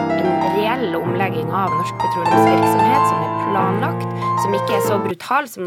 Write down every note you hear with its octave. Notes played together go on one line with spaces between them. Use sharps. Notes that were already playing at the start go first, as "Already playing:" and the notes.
Already playing: G2 E3 G3 A#3 F5 A#5
E5
G5
A#5
C2 A#2 G3 A#3
C6
A#5
A5
A2 E3 A3 G5
F5
A5
A5
C6
A#2 F3 A#3
C6
A#5
C5
A#4
A2 G3 A#3 A4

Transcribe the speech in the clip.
en reell omlegging av norsk petroleumsvirksomhet som er planlagt, som ikke er så brutal som